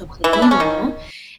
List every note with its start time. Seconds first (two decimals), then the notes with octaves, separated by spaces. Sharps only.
0.24 E3
0.33 E4
0.42 D4
0.51 C#4
0.60 D#3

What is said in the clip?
objetivo, ¿no?